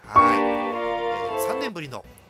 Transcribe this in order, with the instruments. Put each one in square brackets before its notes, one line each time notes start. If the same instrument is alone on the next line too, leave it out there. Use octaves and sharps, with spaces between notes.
[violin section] A#3 D4 G4 B4 D5 [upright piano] C#6
[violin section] F4 A#4 D5 F5
B3 E4 A4 C5